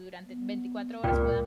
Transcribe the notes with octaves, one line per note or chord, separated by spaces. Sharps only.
B3
C#2 A#2 F4 A#4 D5 G5